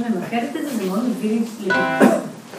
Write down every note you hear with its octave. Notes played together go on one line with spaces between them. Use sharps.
C4 E4 F#6